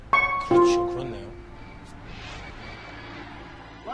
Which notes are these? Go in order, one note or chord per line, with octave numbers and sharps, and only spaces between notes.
C#6
F4